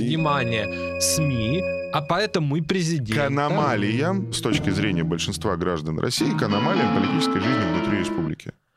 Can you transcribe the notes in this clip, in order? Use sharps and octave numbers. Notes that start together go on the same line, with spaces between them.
F2 C#5 D#7
A#2 E3
E2 D3 D4
D2 D#3
A3 C#4 B4
A2 D3 A#3 C4 A4 G#5
C4 A4
D#4 A4 C#5 D5 E5
G#3 E4 F4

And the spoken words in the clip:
внимание СМИ, а поэтому и президент. к аномалиям, с точки зрения большинства граждан России, к аномалиям политической жизни внутри республики.